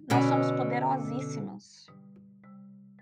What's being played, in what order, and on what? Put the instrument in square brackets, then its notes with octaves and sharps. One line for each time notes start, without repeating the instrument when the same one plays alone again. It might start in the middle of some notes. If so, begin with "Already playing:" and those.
[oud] B2 D3 C#4